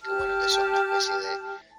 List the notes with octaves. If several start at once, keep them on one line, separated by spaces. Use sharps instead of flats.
G4 A5 F6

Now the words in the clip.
que bueno, que son una especie de,